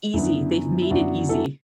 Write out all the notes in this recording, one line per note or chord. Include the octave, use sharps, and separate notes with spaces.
F#2 D3 B3 E4
E4
F#2 D3 B3 D4 F#4
E4 A4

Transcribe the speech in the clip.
easy. They've made it easy.